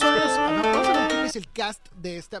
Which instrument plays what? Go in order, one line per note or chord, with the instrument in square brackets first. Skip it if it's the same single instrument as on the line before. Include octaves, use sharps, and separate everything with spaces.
[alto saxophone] D4 [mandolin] A4
[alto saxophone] D#4
C4
D4
D#4
[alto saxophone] A3 [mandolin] A4
[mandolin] G4
[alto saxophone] C4
[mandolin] G4
[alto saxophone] D#4 [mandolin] A4
[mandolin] A#4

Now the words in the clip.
son los...? ah, Vamos a ver quién es el cast de esta...